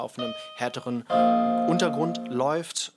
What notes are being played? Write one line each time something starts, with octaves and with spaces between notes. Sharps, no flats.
D#5
A#1 F3 D#5 F5 D#6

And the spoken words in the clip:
auf einem härteren Untergrund läuft